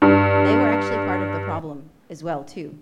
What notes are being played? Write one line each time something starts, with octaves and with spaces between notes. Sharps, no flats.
G2